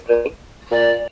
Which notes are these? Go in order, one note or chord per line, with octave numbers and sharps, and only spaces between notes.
A#2 D5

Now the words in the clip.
para mim.